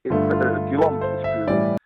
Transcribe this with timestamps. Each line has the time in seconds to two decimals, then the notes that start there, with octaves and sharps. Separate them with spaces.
0.10 G2 D3 A3 F4
0.33 F4
0.78 A4
1.01 C5
1.24 E5
1.47 A2 E3 G3 D5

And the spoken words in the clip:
quilómetros que